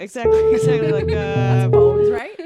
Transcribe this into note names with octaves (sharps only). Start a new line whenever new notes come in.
D2 A4
C3 D#3
E2
B2
E2 G#4